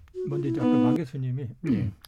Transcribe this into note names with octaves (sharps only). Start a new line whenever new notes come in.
F#4
F4
E4
B3 D#4